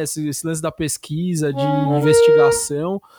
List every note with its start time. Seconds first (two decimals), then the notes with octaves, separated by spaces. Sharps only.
1.55 C#4
1.84 D3
2.03 A#4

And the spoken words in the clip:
Esse, esse lance da pesquisa, de investigação,